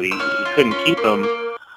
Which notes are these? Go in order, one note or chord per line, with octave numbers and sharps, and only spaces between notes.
E6
C#4 F6
F4
C#4
A#3
A#3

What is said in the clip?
He he couldn't keep him